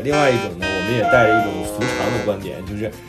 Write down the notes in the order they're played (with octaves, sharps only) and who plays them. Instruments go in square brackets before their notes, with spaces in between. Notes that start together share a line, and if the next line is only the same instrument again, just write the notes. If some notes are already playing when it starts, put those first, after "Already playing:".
[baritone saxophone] G3
D#4
[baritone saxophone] D#3 [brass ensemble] F5
[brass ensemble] G#2
[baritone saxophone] B2